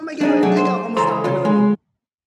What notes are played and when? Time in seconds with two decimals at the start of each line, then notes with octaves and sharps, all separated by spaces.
0.21 D4 D#4 G#4
0.43 F#3 A3 D4 G#4
0.57 C5
0.97 C#2 E3 A4 A#5 C6
1.24 C#3 F4
1.45 G#3